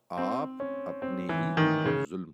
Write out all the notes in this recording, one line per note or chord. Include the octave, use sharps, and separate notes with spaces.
C4
C#4
C4
E3
D#3
C#3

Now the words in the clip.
آپ اپنے ہی اوپر ظلم